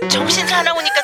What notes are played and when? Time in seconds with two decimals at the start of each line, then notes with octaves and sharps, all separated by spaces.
0.02 F#3
0.11 G2
0.20 A2
0.29 F#3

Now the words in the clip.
정신 사나우니까